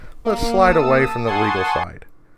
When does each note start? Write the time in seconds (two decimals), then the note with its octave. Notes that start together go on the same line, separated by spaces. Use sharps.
0.25 A#3
0.61 A5 D#6 E6
1.25 F#5 G#5 A5 C6 C#6 D#6